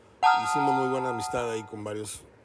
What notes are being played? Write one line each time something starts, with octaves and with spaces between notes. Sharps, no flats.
F#5 A5 A#5 D#6 F6